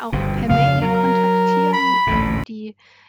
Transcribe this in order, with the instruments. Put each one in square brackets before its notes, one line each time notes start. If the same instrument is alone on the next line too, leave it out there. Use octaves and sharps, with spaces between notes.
[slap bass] G1 G2 B2 [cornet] C4
[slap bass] F2 C#3 B3 [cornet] F5
[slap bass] F#3 [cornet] A#4
[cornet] B5
[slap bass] A1 D2 A#2